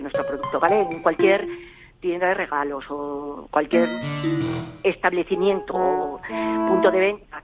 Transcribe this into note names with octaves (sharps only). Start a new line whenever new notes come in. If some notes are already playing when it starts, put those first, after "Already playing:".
C#5
C6
G5
D7
F4
A#3 D#5 B6
D3
D#4 E4
B2 E3 D7
G#4
F#3
A3 E4